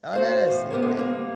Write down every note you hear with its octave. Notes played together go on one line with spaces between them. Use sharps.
F#4 C5 F5
E2 A2
B3 G4 A#4 C5 C#5
D3 G#3 B3
G3 A#3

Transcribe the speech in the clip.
Ela merece. Tem...